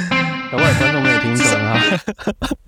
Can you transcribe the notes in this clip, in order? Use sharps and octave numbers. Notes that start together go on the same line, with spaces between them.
C4
D4
D4
D4
D4
D#4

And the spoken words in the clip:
有外观众没有听懂啊？